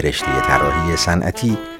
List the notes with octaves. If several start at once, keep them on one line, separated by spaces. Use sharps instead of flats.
D#4 F#4